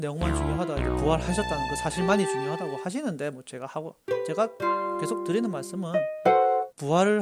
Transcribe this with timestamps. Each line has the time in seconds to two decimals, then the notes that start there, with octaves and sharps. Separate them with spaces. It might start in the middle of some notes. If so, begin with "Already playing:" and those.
0.21 D2 E4 F4
0.77 B1 F#3 D#4
1.28 A5
1.93 G4 A5
4.08 G4 B4
4.60 G3 F4
5.94 D#5
6.25 F#4 A4 B4 C5 F#5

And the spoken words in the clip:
내용만 중요하다 이제 부활하셨다는 그 사실만이 중요하다고 하시는데 뭐 제가 하고 제가 계속 드리는 말씀은 부활을